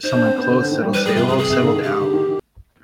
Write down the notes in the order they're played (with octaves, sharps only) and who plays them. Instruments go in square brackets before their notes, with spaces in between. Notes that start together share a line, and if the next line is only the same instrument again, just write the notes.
[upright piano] D#4 [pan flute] C5
[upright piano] D4
C4
B3
D3
D3
D#3
G3
[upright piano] G3 [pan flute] B4
[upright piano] G3 [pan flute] G#4
[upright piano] C3 [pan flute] F4
[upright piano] C3 [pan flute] G#4
[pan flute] G#4
[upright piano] C3
D3
D#3
[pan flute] G4
[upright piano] D3
D#3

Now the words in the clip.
someone close that'll say, "Oh, settle down.